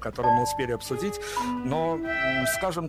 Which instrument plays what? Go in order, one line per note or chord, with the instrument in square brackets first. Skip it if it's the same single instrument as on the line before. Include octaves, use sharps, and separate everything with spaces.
[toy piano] D5 A5
[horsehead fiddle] G#4
[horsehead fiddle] B3 [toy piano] B5
[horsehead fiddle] E4
E5 G5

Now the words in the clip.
которые мы успели обсудить. Но, скажем